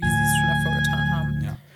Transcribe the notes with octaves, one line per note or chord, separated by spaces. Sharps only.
D2 A2 F3 G#5